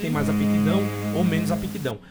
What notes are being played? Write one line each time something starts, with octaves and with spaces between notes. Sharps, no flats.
G#2 G#3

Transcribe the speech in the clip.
tem mais aptidão ou menos aptidão.